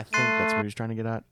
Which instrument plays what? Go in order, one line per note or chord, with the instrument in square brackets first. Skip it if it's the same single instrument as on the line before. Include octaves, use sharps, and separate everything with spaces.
[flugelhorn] A3 [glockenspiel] C6 F#6 A6 C7 D#7